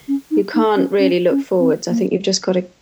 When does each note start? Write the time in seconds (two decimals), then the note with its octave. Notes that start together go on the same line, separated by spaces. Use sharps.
0.08 C#4
0.31 D#4
0.54 D#4
0.76 C#4
0.99 C#4
1.30 C#4
1.60 C4
1.90 A#3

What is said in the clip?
you can't really look forwards i think you've just got to